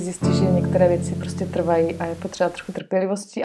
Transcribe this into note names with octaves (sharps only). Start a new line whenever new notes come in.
F#2 C#3 F3 A3 D4